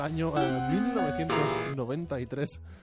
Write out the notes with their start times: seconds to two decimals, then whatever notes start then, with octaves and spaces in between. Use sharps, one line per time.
0.37 E4 G4 F#5
0.50 C4
0.70 B3
0.97 C#5 F#5
1.29 A#2 E3 E4 G4 G#4 F5 A#5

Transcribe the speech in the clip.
año eh, 1993